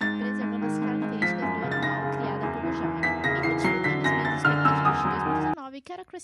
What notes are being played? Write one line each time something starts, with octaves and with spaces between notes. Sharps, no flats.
G#2 A6
G#2
G#2
D#3
G#2
G#2
F3 B6
F#2
C#3
A6
C#3 A#6
C#3
F#2
E2
E3
E3
E2 B6
C#3 A#6
E3 C7
F#3 C7
D3 B6
F#2 A#6
F#2 A6
D3 F6
F#2 E6
E2 D#6
F#3
D#3